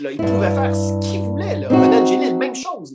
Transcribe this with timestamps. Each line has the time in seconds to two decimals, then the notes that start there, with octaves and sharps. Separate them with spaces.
0.19 G2 E4
1.70 C4 D#4 F#4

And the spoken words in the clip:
Là. Ils pouvaient faire ce qu'ils voulaient. Là. Renan Angélil, même chose.